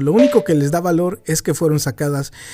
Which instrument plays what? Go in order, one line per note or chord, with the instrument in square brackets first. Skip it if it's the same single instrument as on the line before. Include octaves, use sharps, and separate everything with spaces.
[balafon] D5